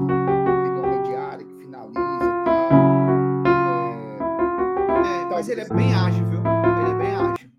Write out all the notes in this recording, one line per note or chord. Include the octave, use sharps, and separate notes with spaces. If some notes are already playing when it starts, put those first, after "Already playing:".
Already playing: C#3 F#3
F#4
G4
F#4
G4
F4
F4
E4
C#3 F#3 E4
F#4
F4
E4
F4
F#4
G4
E4
F4
A2 F3
E4
F4
F#4
G4
F4